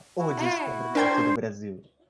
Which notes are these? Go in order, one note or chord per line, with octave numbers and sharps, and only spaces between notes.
E4 F#4
D4 A#4 C5 G5 G#6